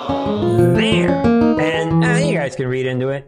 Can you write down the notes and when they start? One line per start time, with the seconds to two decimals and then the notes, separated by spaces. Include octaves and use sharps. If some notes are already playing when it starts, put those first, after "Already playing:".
0.09 C#4
0.26 G#3
0.42 F4
0.58 F3
0.75 A3
0.92 F3
1.08 C#4
1.24 A#3
1.41 D#4
1.57 B4
1.74 G#4
1.91 E3
2.06 G#3
2.23 E4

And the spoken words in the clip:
there. And uh, you guys can read into it.